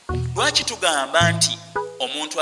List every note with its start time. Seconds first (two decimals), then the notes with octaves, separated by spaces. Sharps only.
0.09 E2 B2 F#4
0.38 G#4
1.20 A2 E3
1.76 G#4 B4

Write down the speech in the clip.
lwaki tugamba nti omuntu